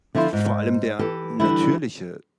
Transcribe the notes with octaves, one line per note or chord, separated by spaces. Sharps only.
D3 F3 E4 F4 C5
G#2
E3 G4 A4
D3 E3 G3 D4 E4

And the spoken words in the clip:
vor allem der natürliche